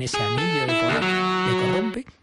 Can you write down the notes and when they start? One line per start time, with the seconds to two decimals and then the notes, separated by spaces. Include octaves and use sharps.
0.14 G#4
0.38 A4
0.69 E4
0.88 D#2
1.02 F#3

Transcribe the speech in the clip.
ese anillo de poder, le corrompe.